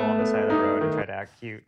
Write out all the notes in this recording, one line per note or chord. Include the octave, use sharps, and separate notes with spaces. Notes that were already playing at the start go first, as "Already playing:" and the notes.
Already playing: A3 B3
B3
D#4
D#3